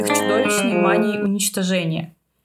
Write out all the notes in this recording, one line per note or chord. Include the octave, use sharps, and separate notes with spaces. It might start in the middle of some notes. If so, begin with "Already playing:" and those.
Already playing: G#2
D4
C4
G#3
G3
F3 G#3